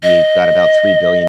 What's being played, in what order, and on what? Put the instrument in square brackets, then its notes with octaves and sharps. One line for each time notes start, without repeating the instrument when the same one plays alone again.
[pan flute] D#5